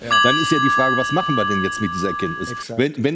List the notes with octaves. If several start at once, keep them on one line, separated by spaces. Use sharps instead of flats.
D6 G#6 F#7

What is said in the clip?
Ja. Dann ist ja die Frage, was machen wir denn jetzt mit dieser Erkenntnis, wenn, wenn